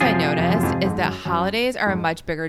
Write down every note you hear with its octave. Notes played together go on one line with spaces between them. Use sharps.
F#2 C3 F3 C4 F4 G#4
F2
F#2
F2 G#2
F2 G#2
G#2
F#2
F#2
F2 G#2